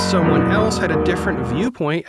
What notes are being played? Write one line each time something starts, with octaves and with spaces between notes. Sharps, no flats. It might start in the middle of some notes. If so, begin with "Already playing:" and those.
Already playing: F#1 B5
E2 B2
E1
D#2 D#3